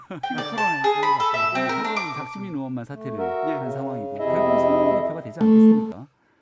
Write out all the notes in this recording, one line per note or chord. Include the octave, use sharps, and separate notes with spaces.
G5
D5
A5
G#4
B5
A4
E5
C4
A#4
D4
D6
A3
F#4 A#4 E5
C#3
F2 C3 E4 G#4 D#5 E5
A3